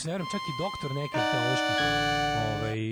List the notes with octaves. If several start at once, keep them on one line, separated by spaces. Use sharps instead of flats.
C6
D#4 D5 F#5
A1 D3 G#6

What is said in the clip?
se ne verujem, čak i doktor neke od teoloških ovaj,